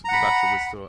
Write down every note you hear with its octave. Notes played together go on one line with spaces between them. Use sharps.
F#5 A#5 B5